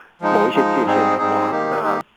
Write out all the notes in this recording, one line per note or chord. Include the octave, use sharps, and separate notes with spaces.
F3 G#3 D#4
F3 G#3 D#4
G#2 G3 C4 D#4 G#4
G#2 G3 C4 D#4 G#4
D#3 A#3 D#4 G4
D#3 A#3 D#4 G4